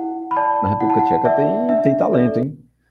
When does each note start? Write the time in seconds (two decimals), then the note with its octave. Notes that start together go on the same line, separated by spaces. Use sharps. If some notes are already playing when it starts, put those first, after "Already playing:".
Already playing: E4 F#5
0.31 B5
0.36 D5 A5
0.80 E4 F#5
0.90 A5
0.99 F#5
1.25 D5 E5
1.69 D4 E5
2.13 A4 D5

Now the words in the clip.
na República Tcheca tem, tem talento, hein?